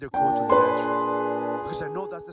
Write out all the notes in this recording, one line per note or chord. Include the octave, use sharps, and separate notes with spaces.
A#2 D4 G5
G#4 B4 C6